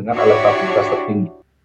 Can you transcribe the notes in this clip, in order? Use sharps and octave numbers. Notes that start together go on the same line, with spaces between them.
D4 E4 F#4 G4 C#5 D5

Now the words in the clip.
dengan elektabilitas tertinggi.